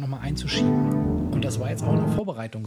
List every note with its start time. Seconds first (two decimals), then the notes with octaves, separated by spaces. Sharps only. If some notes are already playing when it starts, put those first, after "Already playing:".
0.20 B1
0.50 A2 D3 G3 A3 B3
0.98 F1 D#2
1.33 A2
1.80 F2 A2 D#3 G#3 A3